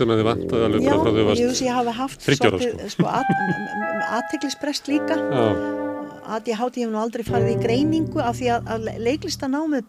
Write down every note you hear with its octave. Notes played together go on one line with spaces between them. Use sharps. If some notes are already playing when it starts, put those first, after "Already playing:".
F1
G5
G#5
E5
G#5
G#2 D4
D#1 B2 G3